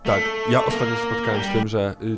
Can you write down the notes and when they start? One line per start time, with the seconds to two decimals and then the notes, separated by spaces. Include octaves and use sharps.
0.06 A3
0.70 A#3
1.33 G3